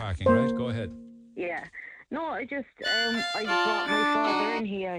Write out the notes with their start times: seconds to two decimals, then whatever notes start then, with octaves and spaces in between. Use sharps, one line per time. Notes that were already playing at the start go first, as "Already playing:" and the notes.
0.26 A#3 C5
2.83 F#6 A6
3.17 F5
3.47 F4 D5 A5
3.88 D4 A6
4.24 D#4 F#4